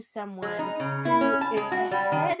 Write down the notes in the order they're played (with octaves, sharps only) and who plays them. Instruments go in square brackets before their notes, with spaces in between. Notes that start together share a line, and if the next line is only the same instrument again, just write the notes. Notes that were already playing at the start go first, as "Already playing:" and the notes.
[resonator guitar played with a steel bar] G#3
D#4
C#3
E4
C#4
A5
G#3
F#4
G3
D#3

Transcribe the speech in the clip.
someone who is ahead